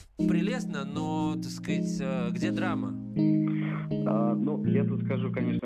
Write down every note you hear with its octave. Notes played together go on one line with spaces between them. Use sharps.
F3 G#3 D#4
A#2 F3 C4 D#4
F3 G#3 D#4
A#2 G#3 C4 D#4
D#3 G#3 D#4
D3 G#3 D#4
A#2 F3 G#3
A#2 F3 A#3 D4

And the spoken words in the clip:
прелестно, но, так сказать, э, где драма? А, ну, я тут скажу, конечно,